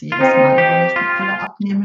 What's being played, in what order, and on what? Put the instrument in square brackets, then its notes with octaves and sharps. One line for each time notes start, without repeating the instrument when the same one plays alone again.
[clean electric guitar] F4
[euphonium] C4 [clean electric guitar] D#4
[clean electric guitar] G4
F4
F4